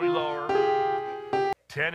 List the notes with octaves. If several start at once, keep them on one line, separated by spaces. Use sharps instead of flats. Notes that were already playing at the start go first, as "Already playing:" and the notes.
Already playing: F4
G4
G#4
G4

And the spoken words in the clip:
any lower. 10